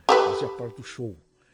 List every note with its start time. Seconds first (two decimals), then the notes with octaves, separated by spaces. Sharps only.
0.09 G4 A4 B4